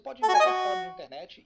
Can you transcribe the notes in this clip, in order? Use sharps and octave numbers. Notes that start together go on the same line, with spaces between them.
A4
F#4
G#5
D#5
F#4